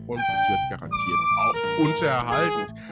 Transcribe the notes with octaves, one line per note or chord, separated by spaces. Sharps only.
G5
D6
A#4
G#4